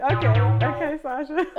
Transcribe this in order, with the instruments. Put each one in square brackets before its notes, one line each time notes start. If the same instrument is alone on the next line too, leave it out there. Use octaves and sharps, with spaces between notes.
[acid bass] A#2
A2
G#2
A2
A#2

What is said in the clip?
Okay, okay, Sasha.